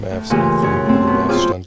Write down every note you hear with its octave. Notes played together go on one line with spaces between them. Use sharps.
A2
A#2 C#3 E3 A3 C#4 G4
F#2 C#5
A3 C4
B2 F#3
F2 C4 F4 G#4 C5 D6